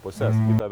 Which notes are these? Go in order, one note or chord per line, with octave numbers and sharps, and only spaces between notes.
A2